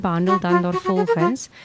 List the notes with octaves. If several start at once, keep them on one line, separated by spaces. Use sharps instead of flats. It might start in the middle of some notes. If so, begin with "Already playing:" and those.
F#4
F4
F#4
F#4
G#4
A#4
F4